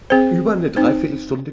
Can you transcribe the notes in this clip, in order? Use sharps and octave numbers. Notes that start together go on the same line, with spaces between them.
C4 G#4 C5
C4 D#4 C5